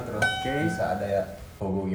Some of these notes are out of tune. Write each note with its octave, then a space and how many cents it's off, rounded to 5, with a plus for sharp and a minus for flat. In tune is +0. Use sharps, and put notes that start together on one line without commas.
F#5 +40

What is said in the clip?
terus Oke. bisa ada ya hubungi